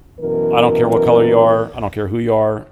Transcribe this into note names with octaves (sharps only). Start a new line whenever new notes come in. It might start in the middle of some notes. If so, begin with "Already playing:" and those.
F#2 B2 E3 A#4